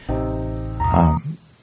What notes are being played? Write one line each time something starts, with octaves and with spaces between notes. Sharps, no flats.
A1 C3 C4 D#4
D#2 A#5 D#6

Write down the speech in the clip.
Um,